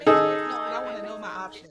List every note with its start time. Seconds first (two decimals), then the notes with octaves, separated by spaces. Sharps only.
0.06 D#4 G#4 A4